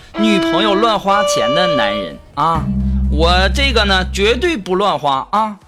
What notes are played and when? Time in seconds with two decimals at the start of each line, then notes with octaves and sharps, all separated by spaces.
0.14 E4
1.09 D5
2.55 C2 G#3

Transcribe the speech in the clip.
女朋友乱花钱的男人啊！我这个呢，绝对不乱花啊！